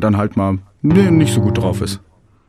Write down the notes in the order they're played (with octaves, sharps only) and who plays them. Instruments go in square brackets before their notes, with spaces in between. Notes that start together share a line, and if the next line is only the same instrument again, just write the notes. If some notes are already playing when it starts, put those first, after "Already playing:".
[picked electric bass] G2 [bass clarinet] A#2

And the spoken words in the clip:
dann halt mal nicht so gut drauf ist.